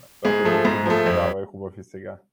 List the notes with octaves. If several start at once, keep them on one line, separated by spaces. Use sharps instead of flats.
G#2 G#4
F3 A3
G#2
F3 A3
F2